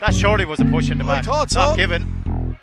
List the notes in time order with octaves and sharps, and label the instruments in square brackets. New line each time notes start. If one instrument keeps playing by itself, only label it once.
[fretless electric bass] A#1 G2 F#3
F#1 D3 A#3 C4
F1
E1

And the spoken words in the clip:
That surely was a push in the back. I thought so. Not given.